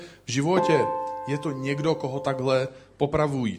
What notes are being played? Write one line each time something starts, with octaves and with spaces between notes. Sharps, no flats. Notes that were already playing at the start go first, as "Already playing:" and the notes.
C5 A5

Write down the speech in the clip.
v životě je to někdo, koho takhle popravují.